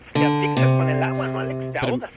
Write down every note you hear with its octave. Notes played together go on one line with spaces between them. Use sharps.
D3
C3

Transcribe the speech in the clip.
te asfixias con el agua, ¿no, Alex? Te ahogas.